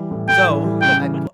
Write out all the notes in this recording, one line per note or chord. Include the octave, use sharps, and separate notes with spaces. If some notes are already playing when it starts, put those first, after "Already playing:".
Already playing: E3 G3
A2
A2 G5
E3
G3
C#3 G5
E3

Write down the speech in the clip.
So I, pu-